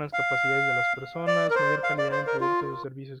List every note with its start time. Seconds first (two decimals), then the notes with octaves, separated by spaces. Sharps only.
0.13 F5
1.27 D5
1.50 A#4
1.55 C5
1.84 F5
1.98 D5
2.12 C5
2.27 A#4
2.40 F4